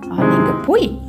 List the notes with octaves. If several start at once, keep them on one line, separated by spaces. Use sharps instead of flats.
C3 D#3 G#3 E4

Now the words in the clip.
நீங்கள் போய்